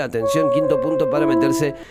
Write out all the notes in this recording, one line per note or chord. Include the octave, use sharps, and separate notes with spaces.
C#5
C5
E4